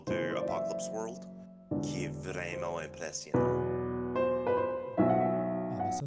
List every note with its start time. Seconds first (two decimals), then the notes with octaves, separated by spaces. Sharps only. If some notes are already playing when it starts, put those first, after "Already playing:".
0.07 F#1 F#2 E3 C5
0.31 C5
0.39 D5
0.48 E5
1.71 E1 E2 D3
2.53 C5
3.34 E2 B2 F#3 B4
4.16 C5
4.47 B4
4.57 C5
4.97 B1 B2 F#3 E5
5.09 F#5
5.20 E5
5.80 F#5